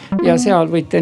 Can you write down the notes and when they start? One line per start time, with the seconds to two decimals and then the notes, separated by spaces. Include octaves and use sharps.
0.12 G3
0.19 F4
0.25 B3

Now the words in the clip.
ja seal võite